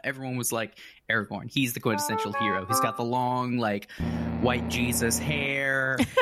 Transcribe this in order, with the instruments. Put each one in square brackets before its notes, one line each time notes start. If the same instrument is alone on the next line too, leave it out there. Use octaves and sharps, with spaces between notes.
[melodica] D4
A4
C#5 G#5
C4 G4
[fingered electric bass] E2 A#2